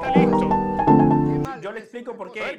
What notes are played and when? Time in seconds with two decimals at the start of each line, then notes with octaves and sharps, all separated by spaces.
0.06 G5
0.15 D#3 G3 B3 G#5
0.33 A#5
0.51 A5
0.79 G#5
0.87 D3 F3 A3 C4 A5
0.99 G#5
1.11 A5